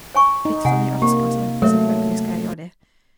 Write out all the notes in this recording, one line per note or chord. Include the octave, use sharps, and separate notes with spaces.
C#5 G#5 C#6
D#4
C3 F#5 G#5
A#3 G4
F#3 A3 A#4 C#5 E5